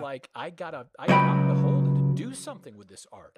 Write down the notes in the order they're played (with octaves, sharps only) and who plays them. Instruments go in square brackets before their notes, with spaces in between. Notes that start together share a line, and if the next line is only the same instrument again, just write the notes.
[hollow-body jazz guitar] C#2 F#3 C#5 G5 B5